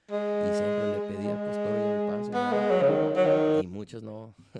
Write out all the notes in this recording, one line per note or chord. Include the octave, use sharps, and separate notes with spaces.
G#3
G#3
B3
G#3
F#3
C#3
D#3
F#3
D#3